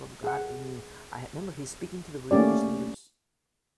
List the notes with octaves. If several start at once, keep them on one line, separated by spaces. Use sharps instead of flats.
G#4 F#5
A3 A#3 C#4 G4 D5